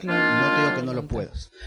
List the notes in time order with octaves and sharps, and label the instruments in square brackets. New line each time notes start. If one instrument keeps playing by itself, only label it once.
[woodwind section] D#3 A#3 D4 F4